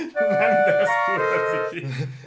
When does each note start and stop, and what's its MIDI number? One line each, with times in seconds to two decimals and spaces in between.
0.16 0.86 74
0.16 0.86 78
0.87 1.15 74
0.87 1.15 77
0.87 1.15 82
0.87 1.15 85
1.18 1.67 69
1.18 1.67 70
1.18 1.67 72
1.18 1.67 75